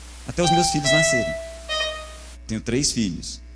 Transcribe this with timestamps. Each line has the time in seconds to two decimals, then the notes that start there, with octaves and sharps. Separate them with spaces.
0.42 G5
0.84 E5
1.69 D#5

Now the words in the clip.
até os meus filhos nascerem. Tenho três filhos.